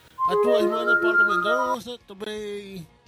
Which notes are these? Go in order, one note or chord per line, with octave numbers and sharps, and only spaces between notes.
C6
G#4
D#5
F4
E6
F6
F4
F6
D#6
D#5
B5